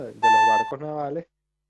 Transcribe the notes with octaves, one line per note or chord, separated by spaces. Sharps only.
A5